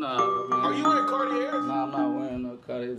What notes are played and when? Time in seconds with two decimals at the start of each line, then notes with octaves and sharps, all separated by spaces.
0.19 G4 D6
0.41 G4
0.52 D6
0.64 D4
0.85 D4 D#6
1.08 C5
1.19 D6
1.31 D4
1.52 D4 D#6
1.75 D4
1.97 D4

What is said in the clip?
Nah, man. Are you wearing Cartiers? Nah, I'm not wearing no Cartiers.